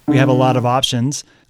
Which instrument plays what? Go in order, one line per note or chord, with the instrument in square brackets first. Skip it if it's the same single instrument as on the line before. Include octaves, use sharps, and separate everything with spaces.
[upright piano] D3